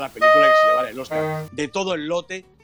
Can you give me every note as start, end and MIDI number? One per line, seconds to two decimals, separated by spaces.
0.22 0.81 75
1.10 1.40 51